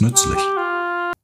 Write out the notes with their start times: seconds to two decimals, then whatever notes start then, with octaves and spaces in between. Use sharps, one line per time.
0.14 G4
0.35 G4
0.57 F4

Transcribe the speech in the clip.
nützlich.